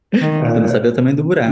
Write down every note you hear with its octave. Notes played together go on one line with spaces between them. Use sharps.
D#3